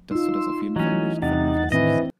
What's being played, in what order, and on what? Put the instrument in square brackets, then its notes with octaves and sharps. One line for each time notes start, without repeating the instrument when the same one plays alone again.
[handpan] D#4 F4 [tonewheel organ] C6 E6
[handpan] E3 A3 [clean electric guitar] F#3 C#4 [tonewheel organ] D#5
[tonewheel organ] E2 F#5 A6 [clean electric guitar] C3 [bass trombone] D#4
[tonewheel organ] A2 D#3 [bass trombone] E3 [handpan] C4 D4 [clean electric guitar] D#5